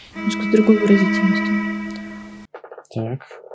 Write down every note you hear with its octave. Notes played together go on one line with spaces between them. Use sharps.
G#3 E4